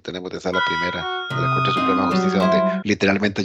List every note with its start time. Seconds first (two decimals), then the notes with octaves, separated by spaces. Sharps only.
0.54 B5 F6 F#6
1.01 F#4
1.30 C3 D#6
1.77 C4 D#4 F5
2.11 F#3 G3
2.40 E4 C5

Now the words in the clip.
tenemos de sala primera de la Corte Suprema de Justicia, donde literalmente